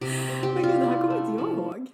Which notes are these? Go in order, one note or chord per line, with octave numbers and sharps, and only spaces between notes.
C3 G4
C4
G4
G3
F4
E4
A3
F3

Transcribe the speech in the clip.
Men gud, det här kommer inte jag ihåg.